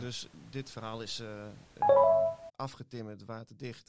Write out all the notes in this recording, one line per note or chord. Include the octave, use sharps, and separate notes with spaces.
G#5
C#5
B5
E5